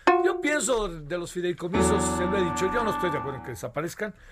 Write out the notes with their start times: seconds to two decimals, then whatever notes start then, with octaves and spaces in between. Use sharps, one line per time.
0.07 F4 F#4
1.74 E2 F#3 D4 A4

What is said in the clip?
Yo pienso de los fideicomisos, se lo he dicho, yo no estoy de acuerdo en que desaparezcan.